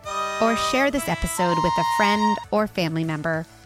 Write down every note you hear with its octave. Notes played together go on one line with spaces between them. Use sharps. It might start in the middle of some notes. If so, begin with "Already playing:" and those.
G3 D#5
E4
A#5 C6